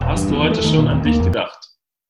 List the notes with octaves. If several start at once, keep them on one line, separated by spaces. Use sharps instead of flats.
E1
G2
E2
A3
D#3
A#2
D#2
A#3
F2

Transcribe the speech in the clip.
hast du heute schon an dich gedacht?